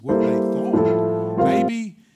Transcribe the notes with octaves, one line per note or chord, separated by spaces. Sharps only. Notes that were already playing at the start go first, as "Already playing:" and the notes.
G3 A#3 E4 A4 C5
A2 F3 A3 E4 A4
G3 C4 F4 A#4 F5